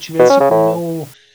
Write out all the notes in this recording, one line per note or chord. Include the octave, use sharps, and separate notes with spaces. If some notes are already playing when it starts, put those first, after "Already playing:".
B2
C#4
C#3
A2